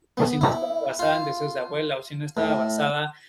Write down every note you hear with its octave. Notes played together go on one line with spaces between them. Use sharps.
B3
E4
F4
A2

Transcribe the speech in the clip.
o si no está basada en deseos de abuela o si no estaba basada